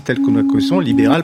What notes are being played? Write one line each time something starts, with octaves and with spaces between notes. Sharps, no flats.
C#4
C#4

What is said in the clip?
telle que nous la connaissons, libérale,